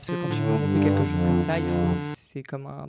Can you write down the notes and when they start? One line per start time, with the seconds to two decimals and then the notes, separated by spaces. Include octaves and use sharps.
0.08 F3
0.23 A2
0.30 D3
0.54 G2
0.99 F2
1.45 F2